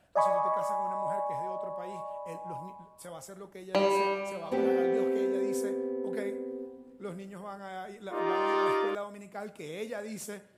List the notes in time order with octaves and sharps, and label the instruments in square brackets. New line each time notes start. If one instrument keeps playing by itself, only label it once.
[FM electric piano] D5 D#5 G#5 B5 C#6
[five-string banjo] G3
[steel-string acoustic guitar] A3 B3 C4 G4
[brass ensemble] D#4 F4 G4 A#4 D5